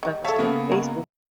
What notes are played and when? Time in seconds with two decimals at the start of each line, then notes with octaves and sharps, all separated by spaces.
0.03 D#3 G3
0.24 A4 C#5 E5 F5 A5
0.38 C#3 A#3 B3
0.72 F#3 G#3 A#4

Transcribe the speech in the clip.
pueden conseguir en Facebook.